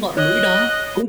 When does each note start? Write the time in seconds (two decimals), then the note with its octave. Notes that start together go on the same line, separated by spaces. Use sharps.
0.17 C#5 D#5 F#6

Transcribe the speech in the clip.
ngọn núi đó cũng